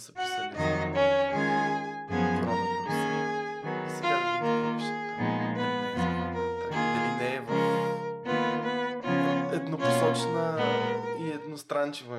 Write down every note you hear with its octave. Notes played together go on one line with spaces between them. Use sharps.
F#4 F#5
F2 D#3 F#3 D#4 D#5
C#4 C#5
D#3 G#3 C#4 F4 G#4 G#5
F#2 F3 B3 G#4 G#5
A#4 A#5
D#3 A#3 C#4 G#4 G#5
D#3 F#3 B3
F4 F5
D#3 A#3 F4 A#4
G#4
A#2 F3 G#3 B3 D#4
B3 B4
F2 F3 B3 F4
A#4
D#3 A#3 F4 G#4
C#3 F3 G#3 C#4 F4 A#4
D#3 A#3 B3 F4 B4
B3 B4
C#3 F3 B3 C#4 F4 C#5
B2 A#3 C#4 F4 C#5
A#4
A#2 G#3 B3 A#4